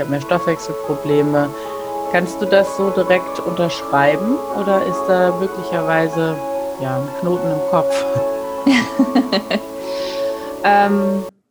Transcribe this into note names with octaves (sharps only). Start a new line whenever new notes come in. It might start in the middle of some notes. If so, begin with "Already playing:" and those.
E4 B4
A3
C#5
E4
A4
A3
E4 G#4
A3
A4
E4
C#5
A3
G#3 G#4
G#3
C#4 A4
E4
G#3 B4
G#3 C#5
A4
C#4 B4
E4 C#5
A3 D5
A3
E5
C#4
D5
E4
A3 G#4
A3
C#4 F#4
E4
A3 G#4
A3
G#4
C#4
F#5
E4
A3 G#5
A3
C#4 G#5
E4
F#3 A5
F#3
B5
C#4
A5
E4
F#3 F#5
F#3
F#5
C#4
G#5
E4
A3 A5
A3
B5
C#4
D6
E4
A3
A3
C#4
E4
F#3
F#3
A5
A3
D4
F#3
F#3
A3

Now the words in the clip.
habe mehr Stoffwechselprobleme. Kannst du das so direkt unterschreiben oder ist da möglicherweise ja ein Knoten im Kopf? ähm,